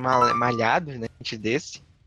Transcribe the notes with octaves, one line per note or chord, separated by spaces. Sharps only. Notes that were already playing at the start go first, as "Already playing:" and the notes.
B5
E6
D6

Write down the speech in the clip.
malhados, né, antes desse.